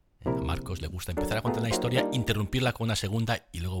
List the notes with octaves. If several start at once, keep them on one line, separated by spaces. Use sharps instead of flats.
A#1 C3 E4 A#4
F#3 D4 A4 A#4
B2 A3 B3 F4 G#4 A#5
F#3 A#3 D#4 F4 G4 C5
G3 A#3 D4 D#4 F4 D5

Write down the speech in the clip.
¿Eh? A Marcos le gusta empezar a contar una historia, interrumpirla con una segunda y luego